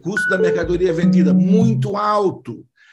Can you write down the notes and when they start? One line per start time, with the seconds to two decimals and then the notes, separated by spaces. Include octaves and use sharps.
0.17 F#6
0.40 A4
0.63 G#1
0.89 B4
1.03 F#3
1.29 F#3
1.62 C3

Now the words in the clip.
Custo da mercadoria vendida muito alto.